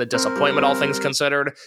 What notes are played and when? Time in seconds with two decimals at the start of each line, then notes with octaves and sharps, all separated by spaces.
0.13 C4 A#4
0.36 G3
0.58 C4
0.80 G3